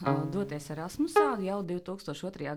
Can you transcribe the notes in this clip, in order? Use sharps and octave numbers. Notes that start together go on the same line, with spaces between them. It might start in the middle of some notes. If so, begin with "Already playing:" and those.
C#3
G#4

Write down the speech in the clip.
doties Erasmusā jau 2002.